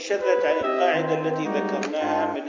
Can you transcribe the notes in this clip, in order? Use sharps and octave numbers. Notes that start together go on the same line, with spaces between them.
B4
C4 G4 D#5 E5
D#3 C4
G3 G#3 A#3 D#4 F#4 G4
G#2 D4 F4 C5 A5